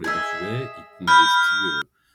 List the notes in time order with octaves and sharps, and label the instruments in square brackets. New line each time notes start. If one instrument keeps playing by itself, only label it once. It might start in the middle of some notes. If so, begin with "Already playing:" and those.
[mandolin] G#4 D#5 E5
[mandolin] B5 [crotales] F6 G6